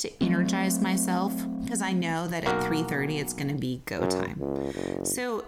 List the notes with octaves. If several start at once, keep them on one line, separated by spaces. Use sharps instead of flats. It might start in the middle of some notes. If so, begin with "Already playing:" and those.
F#3 A3 C4
B1 A#3 F#4 A#4
F#2
C#2
F#1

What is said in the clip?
to energize myself because I know that at 3:30 it's going to be go time. So